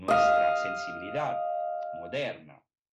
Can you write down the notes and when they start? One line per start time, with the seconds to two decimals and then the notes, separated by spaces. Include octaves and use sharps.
0.08 D#5 F5